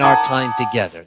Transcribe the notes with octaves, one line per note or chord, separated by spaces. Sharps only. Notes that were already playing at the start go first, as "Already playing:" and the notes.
F#5 A5 A#5 D6 D#6 G#6